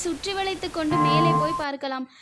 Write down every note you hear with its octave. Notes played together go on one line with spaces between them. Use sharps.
D3 D#3 A#3 C6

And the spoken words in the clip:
சுற்றி வளைத்து கொண்டு மேலே போய் பார்க்கலாம்.